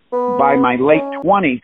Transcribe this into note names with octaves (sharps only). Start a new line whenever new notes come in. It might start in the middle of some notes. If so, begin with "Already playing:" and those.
B3
D#4
C#4